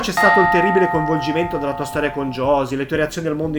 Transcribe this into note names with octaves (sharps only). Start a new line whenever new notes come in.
F5 A5 D#6 A#6